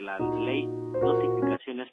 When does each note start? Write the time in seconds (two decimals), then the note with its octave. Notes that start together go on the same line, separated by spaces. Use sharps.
0.19 A#2 D#4 F#4
0.94 C5
1.01 A#2 F#4 A#4
1.42 C#4